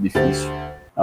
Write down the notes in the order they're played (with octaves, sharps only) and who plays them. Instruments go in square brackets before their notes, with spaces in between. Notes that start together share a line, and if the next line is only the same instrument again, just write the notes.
[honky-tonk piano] D2 G4 C5 A6